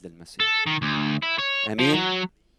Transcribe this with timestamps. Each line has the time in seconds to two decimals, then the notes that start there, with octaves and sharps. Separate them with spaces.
0.40 A4
0.66 D#3
0.82 D2
1.23 E4
1.39 C#5
1.79 F3
1.94 F#3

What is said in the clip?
للمسيح. آمين؟